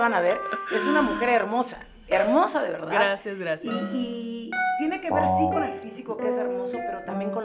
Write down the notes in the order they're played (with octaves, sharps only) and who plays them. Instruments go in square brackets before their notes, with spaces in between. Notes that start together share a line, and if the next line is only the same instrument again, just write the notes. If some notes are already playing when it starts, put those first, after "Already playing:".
[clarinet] C5
G4
G#3
[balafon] D#5
G3 G#3 C#5
[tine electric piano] F#5
[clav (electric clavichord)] F#2
G4
B3
F4
G3